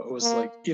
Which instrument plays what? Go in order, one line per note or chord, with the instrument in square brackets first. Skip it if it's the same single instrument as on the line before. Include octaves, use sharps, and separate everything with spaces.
[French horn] A#3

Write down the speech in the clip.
it was like, you